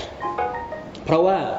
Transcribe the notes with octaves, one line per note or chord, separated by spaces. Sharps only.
F4 G#5 C6 A#6
B4 F#5 G#5 D#6
A#5 A#6
D#5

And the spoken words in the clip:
เพราะว่า